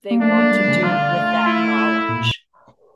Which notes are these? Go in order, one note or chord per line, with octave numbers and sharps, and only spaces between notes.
A#3
A3 D4
A#3
G3
C#3
E3
D3 F4
A3
E4
A#2